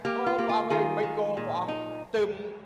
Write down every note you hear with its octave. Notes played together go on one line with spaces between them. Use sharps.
A#3 G4
F4
A#3 G4
F4
D#3 F4 G#4
D#3
A#2
D#4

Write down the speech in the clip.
អូព្រះអង្គអើយមិនក៏ព្រះអង្គទឹម